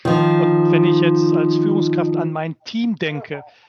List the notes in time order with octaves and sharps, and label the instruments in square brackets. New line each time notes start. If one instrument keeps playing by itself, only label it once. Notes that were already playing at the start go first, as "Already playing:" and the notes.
[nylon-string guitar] D#3 F3